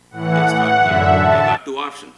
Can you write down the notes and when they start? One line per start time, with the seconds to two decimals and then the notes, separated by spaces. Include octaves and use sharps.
0.11 A2 E3 F#5
0.46 F#5
0.79 F#2 D3 E5
1.13 A5